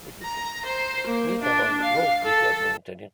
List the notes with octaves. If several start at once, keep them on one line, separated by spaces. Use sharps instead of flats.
A#5
C5
A#3
D4
F5
A4